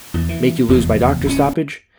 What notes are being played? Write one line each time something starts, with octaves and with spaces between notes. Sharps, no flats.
E2
E3
F1 E2 C#3
D1 C#4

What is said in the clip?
make you lose by doctor stoppage.